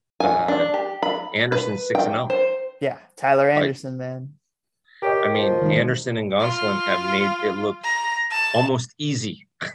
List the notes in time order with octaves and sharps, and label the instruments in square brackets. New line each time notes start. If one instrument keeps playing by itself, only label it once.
[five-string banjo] G#5
D4
G4
B5
B4
G5
C5
[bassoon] G4 [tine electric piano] A#4 C#5 D#5
[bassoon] F3
[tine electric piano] D#3 G#3 D#4
[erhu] F4
A#5
A5